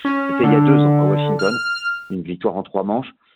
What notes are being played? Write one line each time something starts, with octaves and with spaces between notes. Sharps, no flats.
C#4
D3
F6